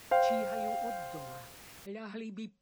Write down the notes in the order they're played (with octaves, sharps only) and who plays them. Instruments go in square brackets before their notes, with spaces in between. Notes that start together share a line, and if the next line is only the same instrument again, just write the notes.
[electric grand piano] C5 F5 G5